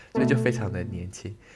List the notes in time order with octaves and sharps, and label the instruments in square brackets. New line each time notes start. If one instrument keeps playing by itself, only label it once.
[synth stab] B2 A3